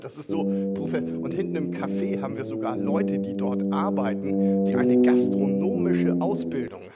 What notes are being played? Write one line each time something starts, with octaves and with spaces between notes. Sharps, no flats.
G2
E2
F2
G2
A2
G2
G2
G2
B2
G2
F2
E2